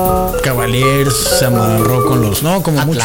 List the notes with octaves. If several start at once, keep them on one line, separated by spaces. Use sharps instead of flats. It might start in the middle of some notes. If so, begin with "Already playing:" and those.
Already playing: F#3
A4
B4
G4
G#4
A4
C#5
F#3 C5
F#3 A#4
F3
E3 G#4
G#4
D#3 G4